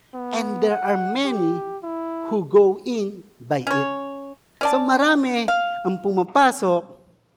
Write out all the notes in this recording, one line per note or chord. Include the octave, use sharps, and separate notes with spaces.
B3
F#5
G4
E4
C#4 C#5
C#4 D5 A5
F5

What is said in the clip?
And there are many who go in by it. So marami ang pumapasok